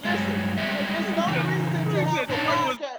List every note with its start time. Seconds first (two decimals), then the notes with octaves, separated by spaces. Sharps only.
0.05 G2 C3 F#3 G#3
0.58 G3 G#3 G4 E5
1.27 C#3 E3 D#4
2.29 A#2 D3 D4 D#4 C#5 A5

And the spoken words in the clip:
Listen, listen. It's no reason to have a podcast.